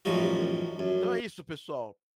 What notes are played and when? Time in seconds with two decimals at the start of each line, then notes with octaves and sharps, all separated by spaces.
0.05 A1 F#2 F3 G3 D#4 F#4
0.79 F#2